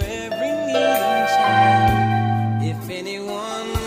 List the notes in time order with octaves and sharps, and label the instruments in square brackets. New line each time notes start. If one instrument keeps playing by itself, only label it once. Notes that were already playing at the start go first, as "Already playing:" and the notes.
[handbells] E5
[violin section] F#4 G5 [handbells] B4 D5 E5
[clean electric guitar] A2 C6
[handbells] F#5